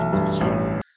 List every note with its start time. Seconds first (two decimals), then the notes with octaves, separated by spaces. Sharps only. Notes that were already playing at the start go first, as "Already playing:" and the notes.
Already playing: B1 E3 A3
0.13 G2
0.41 A1